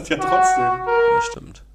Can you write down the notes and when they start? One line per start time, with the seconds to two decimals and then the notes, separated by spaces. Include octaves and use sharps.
0.20 F#4
0.87 A#4